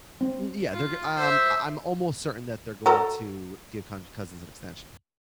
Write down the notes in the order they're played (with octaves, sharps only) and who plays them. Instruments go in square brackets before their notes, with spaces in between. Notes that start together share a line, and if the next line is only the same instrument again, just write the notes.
[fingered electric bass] C4
[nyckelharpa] F4
C5 E5
[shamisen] F#4 A4 A#5